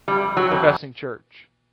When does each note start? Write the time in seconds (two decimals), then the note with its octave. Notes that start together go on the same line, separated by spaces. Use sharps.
0.08 F2 G3
0.37 F#3
0.51 F2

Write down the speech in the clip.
the professing church.